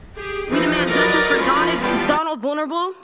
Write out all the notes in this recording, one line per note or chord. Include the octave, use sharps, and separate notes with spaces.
G4 G#4
E3 F3 D#4
F#3 A#4 B4 D5 D#5
F3 C#4 F4 B5
E3 G3 B3 F4 G5 A5